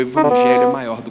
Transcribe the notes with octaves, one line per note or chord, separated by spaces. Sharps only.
D#4
D3
B3